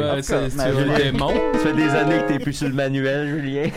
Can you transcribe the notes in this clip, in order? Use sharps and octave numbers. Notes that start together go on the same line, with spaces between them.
A4 B4
D#4 A#4
G#4 F5
C5 C#5